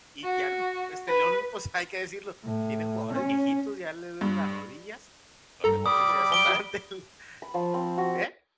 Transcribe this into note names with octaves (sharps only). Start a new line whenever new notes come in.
F#4
B4
A2
C#4
G2
G2 A4 A#5
G3 B5 D6 D#6
D7 G7
B5
F3
C4
F#4